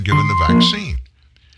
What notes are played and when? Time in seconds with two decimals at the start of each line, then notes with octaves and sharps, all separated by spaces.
0.12 D3 C6
0.49 F3 A#3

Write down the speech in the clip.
given the vaccine.